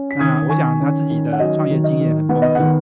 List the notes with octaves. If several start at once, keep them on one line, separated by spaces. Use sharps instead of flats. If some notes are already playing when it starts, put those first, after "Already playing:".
Already playing: C#4
B6
D#3 D#6 G#6
D#3 G#5 C#6
C#4
D#3
F#5
F#3 D#5
D#3
D#5
D#3
B3 F#5
D#5
D#3 F#5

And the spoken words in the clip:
那我想他自己的创业经验很丰富。